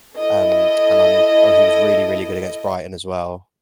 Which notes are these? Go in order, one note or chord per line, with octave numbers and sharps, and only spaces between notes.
E4 A4 D#5